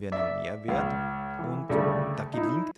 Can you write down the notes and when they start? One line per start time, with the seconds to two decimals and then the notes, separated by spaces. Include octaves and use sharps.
0.12 D5 E5
0.68 C#2 F5
1.39 E3
1.69 D2 C#3 G3 A3
2.34 D#4 E4